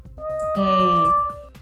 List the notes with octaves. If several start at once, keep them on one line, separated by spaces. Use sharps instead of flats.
D#5
D5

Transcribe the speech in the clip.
É,